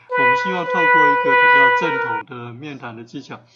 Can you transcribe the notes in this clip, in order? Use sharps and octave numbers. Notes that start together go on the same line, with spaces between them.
B4
B4
B4
A#4